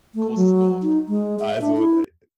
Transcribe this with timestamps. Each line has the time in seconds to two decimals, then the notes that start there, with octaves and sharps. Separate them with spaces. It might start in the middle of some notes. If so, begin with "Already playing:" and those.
0.15 A3
0.36 F#3
0.82 D#4
1.09 G#3
1.40 E5
1.61 D4
1.77 E4